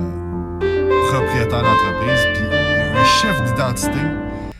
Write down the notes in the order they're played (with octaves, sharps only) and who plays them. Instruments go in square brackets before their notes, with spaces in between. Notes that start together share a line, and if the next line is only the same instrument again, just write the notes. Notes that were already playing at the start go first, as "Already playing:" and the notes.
Already playing: [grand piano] F2 F3
F2
[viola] G4
[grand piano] D4
[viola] C5
[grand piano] F1 [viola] A4
[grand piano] F2 [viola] C5
[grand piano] F1 [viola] D5
[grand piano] D3 [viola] D5
[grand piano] C4 [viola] C5
[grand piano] G2
[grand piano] A1 [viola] D4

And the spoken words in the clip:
propriétaire d'entreprise. Puis un chef d'identité,